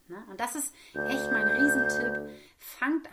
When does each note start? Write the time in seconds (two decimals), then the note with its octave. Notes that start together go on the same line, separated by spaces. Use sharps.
0.96 D2 G6